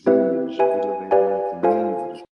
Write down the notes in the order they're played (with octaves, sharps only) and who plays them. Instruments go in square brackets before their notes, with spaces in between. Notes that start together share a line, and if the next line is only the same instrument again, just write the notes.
[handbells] C4 E4 G4 B4 E5
G4 B4 E5 G#5
G4 B4 D5 F5 G#5
F4 A4 C5 F5 G#5